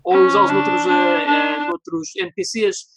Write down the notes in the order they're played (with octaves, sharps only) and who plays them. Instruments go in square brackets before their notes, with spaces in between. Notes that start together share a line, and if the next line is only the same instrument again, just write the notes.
[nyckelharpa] C#4
D4
D4
D4